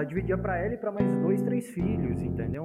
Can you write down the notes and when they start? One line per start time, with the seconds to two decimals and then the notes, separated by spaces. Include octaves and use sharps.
0.17 A#1
1.00 C#3 G3 B3
1.79 F#1 F2